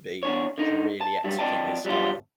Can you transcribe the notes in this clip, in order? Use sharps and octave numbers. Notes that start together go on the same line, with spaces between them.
E2 D4 C#5
D3 D#4
A5
G2 F#3 G3
F2 G#3 D5 D#5 G5 A5
F#3 G3 D4 F4